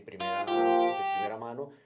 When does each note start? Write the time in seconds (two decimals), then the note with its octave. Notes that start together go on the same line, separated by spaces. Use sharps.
0.20 F4
0.48 F3 A#3 F4 G4